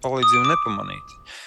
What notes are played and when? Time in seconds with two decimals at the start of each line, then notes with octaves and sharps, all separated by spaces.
0.23 D#6
0.34 D7
0.45 D6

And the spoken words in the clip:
palīdzību nepamanīt.